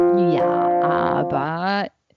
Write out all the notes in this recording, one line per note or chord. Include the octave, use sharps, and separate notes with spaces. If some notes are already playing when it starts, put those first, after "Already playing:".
Already playing: F3 C4 F4
F3 D4 F4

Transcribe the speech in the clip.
Ja, aber